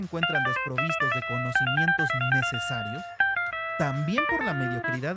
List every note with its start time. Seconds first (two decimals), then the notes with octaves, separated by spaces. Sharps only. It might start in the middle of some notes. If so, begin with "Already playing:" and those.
0.23 F5
0.35 G5
0.45 D5
0.56 C5
0.78 E5
0.89 E5
1.00 D5
1.12 E5
1.22 E5
1.55 G5
1.67 F5
1.77 G5
1.88 G5
1.99 G5
2.10 E5
2.21 F5
2.32 G5
2.42 F5
2.54 F5
3.20 G5
3.37 F5
3.53 E5
4.18 D5
4.29 A#4
4.41 A4
4.51 F4
4.84 E4